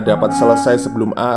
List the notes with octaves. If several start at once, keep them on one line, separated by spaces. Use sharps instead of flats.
E3
B3
C#4